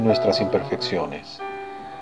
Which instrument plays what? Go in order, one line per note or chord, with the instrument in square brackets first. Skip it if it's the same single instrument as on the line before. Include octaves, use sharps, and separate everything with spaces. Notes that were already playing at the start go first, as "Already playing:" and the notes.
[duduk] B2 [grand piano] E5
[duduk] A#2
C#3
B2
C#3
A#2
B2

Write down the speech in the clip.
nuestras imperfecciones.